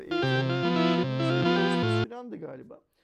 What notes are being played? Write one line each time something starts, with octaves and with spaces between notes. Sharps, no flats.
F4
C3 G4
F4
F3 B3
E4
C3
E4
F4
F3 B3 F4
G4
A2 F4